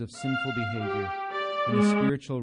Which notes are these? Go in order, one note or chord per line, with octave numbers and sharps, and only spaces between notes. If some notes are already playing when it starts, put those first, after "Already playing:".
F5
G4
D5
G#3